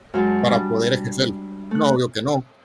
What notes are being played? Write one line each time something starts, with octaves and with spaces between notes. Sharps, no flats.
F#2 F#3 G#3 A5
G3 D4
A3 F#6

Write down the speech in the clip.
para poder ejercerlo. No obvio que no.